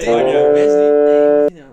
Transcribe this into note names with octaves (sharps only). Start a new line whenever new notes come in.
A#2
C3
D3